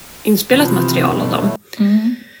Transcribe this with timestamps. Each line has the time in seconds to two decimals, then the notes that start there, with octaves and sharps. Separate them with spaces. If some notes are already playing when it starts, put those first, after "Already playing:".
0.51 C3 E3 F3 B3
1.13 B2 E3 F#3 A3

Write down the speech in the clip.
inspelat material av dem.